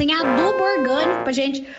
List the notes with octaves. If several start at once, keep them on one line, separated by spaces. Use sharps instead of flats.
A#1 A#2 G3 C5
A#1 A#2 F3